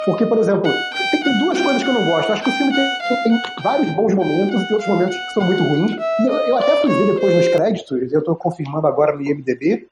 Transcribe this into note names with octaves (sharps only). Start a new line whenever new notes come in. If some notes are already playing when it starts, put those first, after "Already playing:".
Already playing: D#5
F#5
G5
F#5
G5
F#5
G5
F#5
F5
F#5
G5
G5
F#5
F5
F#5
F#5
E5
D#5
D5
C#5
C5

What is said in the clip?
Porque, por exemplo, tem, tem duas coisas que eu não gosto. Eu acho que o filme tem, tem vários bons momentos e tem outros momentos que são muito ruins. E eu, eu até fui ver depois nos créditos, eu tô confirmando agora no IMDB,